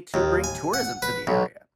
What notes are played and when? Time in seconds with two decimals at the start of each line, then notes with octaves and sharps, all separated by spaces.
0.14 D#2
0.44 G#5
0.74 F#5
1.02 B4
1.27 B1